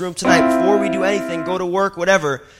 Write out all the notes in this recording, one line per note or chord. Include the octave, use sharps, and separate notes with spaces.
C4 E4 F4